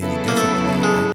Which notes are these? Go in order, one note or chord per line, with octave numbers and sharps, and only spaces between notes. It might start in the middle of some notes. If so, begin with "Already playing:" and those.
Already playing: C#3 F#3 B3 E4 A4
A#3
A3
G#3